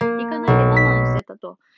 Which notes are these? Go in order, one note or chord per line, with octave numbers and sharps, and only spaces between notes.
A#3
B1
B6